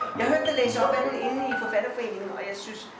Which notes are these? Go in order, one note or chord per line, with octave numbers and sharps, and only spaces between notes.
D#6
G2
C4
G7
A2
C#5
G#4
G5
G5
F#6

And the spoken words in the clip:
jeg hørte dig læse op af den inde i Forfatterforeningen, og jeg synes,